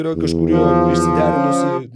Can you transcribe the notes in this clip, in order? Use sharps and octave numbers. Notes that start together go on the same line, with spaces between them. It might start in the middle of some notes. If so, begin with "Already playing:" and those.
E2
F3
C#4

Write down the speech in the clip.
yra kažkur jo išsiderinusi,